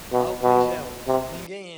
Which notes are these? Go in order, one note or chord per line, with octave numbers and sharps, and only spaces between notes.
B2
B2
C3